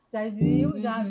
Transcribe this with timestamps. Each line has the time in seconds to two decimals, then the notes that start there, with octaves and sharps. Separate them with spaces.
0.40 F2 D3 G3 B3 D4